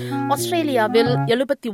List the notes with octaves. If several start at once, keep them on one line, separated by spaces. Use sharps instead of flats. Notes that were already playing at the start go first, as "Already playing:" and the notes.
Already playing: B2
C#4
A#2
B3
C#4
C#3 B3
C#4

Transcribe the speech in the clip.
ஆஸ்திரேலியாவில் எழுபத்தி